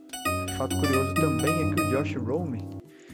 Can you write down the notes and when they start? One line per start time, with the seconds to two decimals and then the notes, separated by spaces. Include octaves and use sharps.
0.13 F#5
0.25 F#2 D#5
0.48 F#5
0.70 F#2 F#5
0.84 D5
0.93 D#5
1.16 D#3 D#5
1.39 F#5
1.47 D#5
1.62 G2
1.78 D#5